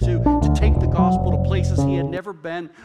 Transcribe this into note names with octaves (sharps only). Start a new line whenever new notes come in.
A#1
D4
D2
C#2
E1
F#3
F1
C#3